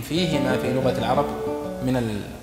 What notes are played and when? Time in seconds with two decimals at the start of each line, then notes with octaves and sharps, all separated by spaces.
0.17 F#3
0.33 D4
0.49 A3
0.65 C3
0.81 F#3
0.99 D4
1.15 A3
1.31 F#4
1.47 D4
1.64 F#3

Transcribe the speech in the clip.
فيه ما في لغة العرب من